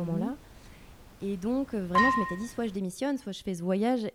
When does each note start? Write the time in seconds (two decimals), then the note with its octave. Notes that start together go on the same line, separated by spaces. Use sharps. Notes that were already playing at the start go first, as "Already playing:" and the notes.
1.95 C6 A#6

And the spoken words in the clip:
moment-là. Et donc euh, vraiment je m'étais dit soit je démissionne soit je fais ce voyage.